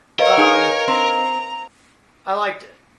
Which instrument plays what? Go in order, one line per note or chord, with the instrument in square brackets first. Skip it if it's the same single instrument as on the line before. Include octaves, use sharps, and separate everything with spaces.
[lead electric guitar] A#4 [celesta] B4 D#5 F5 [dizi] C#5
[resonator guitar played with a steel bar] D#4 G#4
[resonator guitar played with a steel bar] C4 [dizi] A#5